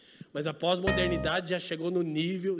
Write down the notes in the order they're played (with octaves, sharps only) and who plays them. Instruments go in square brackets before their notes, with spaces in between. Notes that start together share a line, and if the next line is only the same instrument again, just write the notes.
[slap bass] C2 [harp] D#5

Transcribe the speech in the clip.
Mas a pós-modernidade já chegou no nível.